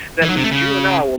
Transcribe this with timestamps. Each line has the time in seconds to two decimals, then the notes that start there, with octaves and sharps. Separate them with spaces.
0.22 E3
0.29 F#3
0.37 C3
0.44 A3
0.51 C#3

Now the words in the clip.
that means you and I were